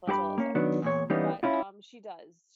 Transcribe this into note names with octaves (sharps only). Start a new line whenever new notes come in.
G2 G4 G#4 B5
A#3 C#4
D#3 F#3 B3 D4
E2 A#2 C#5
E3 G3 A#3 B3 C#4 D#4
C#4 E4 F4